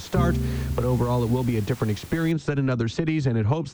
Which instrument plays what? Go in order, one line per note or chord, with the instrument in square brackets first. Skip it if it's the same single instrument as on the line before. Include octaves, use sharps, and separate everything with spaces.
[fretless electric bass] C#2 C3 F#3 A#3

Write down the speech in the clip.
start, but overall it will be a different experience than in other cities, and it hopes